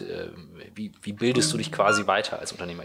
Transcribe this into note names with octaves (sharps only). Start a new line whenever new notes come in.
D#3 F3 D#4
C#6 F6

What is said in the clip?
Äh, wie, wie bildest du dich quasi weiter als Unternehmer?